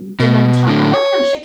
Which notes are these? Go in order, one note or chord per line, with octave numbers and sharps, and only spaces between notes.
B2
A2 D3
C#5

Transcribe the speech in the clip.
det mentale kanskje